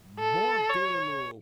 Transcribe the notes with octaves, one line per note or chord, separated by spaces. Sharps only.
A4
C#5